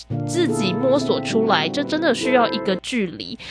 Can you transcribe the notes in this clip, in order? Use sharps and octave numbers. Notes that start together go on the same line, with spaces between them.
A#2 D3 A#3 D4 F5
B3 E4 G#4 A4 F5
C4 E5
G3 C4 D#4 F#4
B4
E4 A4 C5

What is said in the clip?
自己摸索出来，这真的需要一个距离。